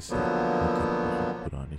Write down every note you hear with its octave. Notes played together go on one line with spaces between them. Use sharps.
B2 D3 F3 F#3 A#3 B3